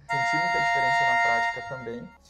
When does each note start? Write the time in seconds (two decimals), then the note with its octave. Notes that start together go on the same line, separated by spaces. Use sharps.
0.10 F5 A#5